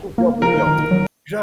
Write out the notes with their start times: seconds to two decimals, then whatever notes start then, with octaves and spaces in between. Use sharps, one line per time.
0.18 A#3
0.42 F3 A#4
0.54 D#3
0.67 D#3
0.79 D#3
0.91 F#3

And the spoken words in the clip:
com o Celso Zelt. Já